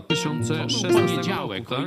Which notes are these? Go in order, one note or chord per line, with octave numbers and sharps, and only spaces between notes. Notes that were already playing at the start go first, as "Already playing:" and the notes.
F3 A#4
A#2
C4
F4
A#2 G4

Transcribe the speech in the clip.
To 2016 był poniedziałek, roku, o tak?